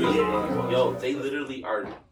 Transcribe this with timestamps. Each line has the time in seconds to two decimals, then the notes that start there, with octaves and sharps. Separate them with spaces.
0.03 D#2 D#3 F#3 B5 D#6
0.19 C6 E6
0.34 B5 D#6
0.48 B2 F#3 C4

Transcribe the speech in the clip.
really was. was. Yo, Yeah. they literally are